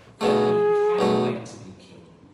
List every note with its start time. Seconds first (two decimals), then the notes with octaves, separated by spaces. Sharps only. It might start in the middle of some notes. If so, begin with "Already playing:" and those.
0.21 B1 B2 A3 G#4
0.99 B1 B2 A3